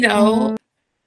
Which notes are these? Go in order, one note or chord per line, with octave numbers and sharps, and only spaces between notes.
A3